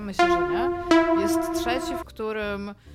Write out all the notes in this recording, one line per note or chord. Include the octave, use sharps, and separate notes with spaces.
F4
E4